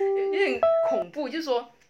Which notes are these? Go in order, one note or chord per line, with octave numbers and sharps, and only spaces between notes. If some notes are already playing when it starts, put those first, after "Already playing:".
Already playing: G4
E5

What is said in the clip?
有点恐怖，就是说